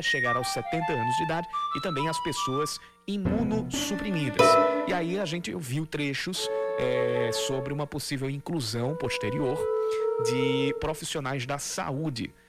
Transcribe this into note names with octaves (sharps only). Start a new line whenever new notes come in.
A#6
D6
G5
F5
A5
D6
E6
B5
D6
F1 B2 B3
C#4 D4
G#4 A#4 B4 E5
A4 C#5
B4
A4
A#4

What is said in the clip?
chegar aos 70 anos de idade e também as pessoas imunossuprimidas. E aí a gente viu trechos é, sobre uma possível inclusão posterior de profissionais da saúde